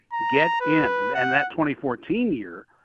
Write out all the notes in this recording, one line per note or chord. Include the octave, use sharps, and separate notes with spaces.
A#5
B4
F#5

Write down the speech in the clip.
Get in. And that 2014 year